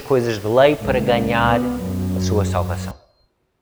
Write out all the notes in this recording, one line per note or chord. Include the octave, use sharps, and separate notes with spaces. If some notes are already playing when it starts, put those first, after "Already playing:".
C#2
B3
F#2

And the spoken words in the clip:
coisas de lei para ganhar a sua salvação.